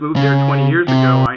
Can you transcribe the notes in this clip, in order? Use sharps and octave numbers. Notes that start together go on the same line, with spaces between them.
C#3
C3